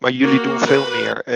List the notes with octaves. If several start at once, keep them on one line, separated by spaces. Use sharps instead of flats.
A#3 F#4
B4